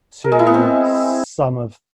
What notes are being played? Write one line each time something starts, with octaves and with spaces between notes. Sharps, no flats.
A#4
G#3
E4
B3
C4